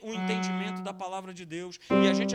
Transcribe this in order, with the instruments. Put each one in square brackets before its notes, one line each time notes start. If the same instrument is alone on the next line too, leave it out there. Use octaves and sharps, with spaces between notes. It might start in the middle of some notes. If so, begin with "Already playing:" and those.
[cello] F#3
[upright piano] G3 [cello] C4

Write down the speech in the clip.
um entendimento da palavra de Deus e a gente